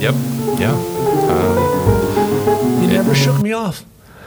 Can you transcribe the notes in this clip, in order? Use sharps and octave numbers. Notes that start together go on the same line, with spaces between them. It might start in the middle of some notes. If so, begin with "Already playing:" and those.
Already playing: C#3
A#2
A#2
A#2 A4
G#4
A#2
A4
F3
F3
C3 A4
G#4
D#3 G4
A#3 F#4
A#2 A#4
D3 B4
F#2
G#3 A#4
G2
G#3 G#4
G#2
A3 G#4
B2
A#2
A#2
C#3
C#3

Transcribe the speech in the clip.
yep. Yeah. Um, You never shook me off.